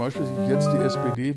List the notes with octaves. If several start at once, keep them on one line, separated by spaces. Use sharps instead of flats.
G2
G3
D3
D#6
F#4
C#3